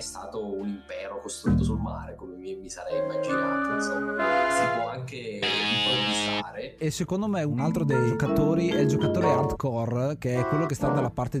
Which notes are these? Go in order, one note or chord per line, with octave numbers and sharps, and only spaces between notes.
C#2 A2 D#3 G3 A#3
D#3 C5 C#5
C#4 D5 D#6 F#6
G#3
F4 G#4 B4 E5 F5
G#2 G#4
D3 A3 B3
A4 A#5 F6
G3 C#4 E4 A#4 E5
A3 D#4 F4 G#4
G2 F4 D#5
A4 C#5 D5 F#5 A#5 C#6
E4 F#4 G4 C5 E5 F#5
D3 E3 F#3 G#3 A#3 D4